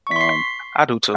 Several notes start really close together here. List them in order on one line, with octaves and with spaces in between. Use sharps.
C#6 B6 C6 C7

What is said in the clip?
Um, I do too.